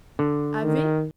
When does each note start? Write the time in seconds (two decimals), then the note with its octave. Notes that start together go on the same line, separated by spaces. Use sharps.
0.19 D3
0.63 D#3